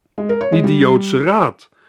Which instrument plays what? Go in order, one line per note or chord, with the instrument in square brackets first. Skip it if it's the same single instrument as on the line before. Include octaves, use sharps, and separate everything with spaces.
[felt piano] G#3
A#4
C#5
G#3
G3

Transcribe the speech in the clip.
Niet de Joodse raad,